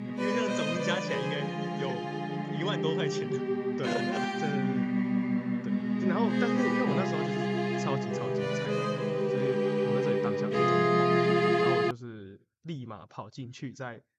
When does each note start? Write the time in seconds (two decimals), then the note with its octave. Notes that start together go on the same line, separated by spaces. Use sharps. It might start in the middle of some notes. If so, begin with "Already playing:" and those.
Already playing: B2 G#3
0.17 B4 D5
0.47 C5 D#5
0.78 D3 F3 G#3 B4 D5
1.08 G#4 C5
1.39 F4 G#4
2.00 D3 F3 G#3
2.60 G4
3.21 B2 G#3
3.83 F4
4.13 G4
4.43 B2 G3
5.65 B2 G#3
6.26 G#4 C5
6.56 G4 B4
6.86 C3 G3 F4 G#4
8.08 C3 D#3 G#3 G4 B4
8.39 B4 D5
8.69 G#4 C5
9.00 G4 B4
9.31 D3 G#3
10.51 C3 F3 G#3 F4 G#4